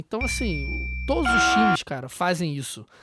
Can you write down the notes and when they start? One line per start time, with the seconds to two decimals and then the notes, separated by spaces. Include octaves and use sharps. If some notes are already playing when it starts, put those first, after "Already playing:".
0.21 B1 D7
1.26 E4 F#5 F6